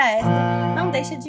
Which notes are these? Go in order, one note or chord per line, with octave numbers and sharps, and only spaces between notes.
A#2 F3